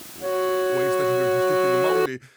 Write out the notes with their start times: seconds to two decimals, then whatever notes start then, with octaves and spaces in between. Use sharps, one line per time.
0.22 F#4 C#5
1.90 A4